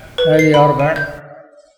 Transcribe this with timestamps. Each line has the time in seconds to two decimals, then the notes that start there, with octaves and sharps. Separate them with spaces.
0.18 B4
0.39 C7
0.54 B5
0.80 D#7
0.96 G6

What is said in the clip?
هذه أربع